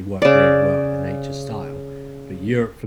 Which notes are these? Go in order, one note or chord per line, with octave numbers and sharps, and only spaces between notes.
C#3 D5